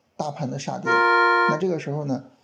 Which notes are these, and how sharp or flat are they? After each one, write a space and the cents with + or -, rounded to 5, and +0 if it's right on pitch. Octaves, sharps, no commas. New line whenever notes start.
F4 +15 A#4 +0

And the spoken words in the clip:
大盘的杀跌，那这个时候呢，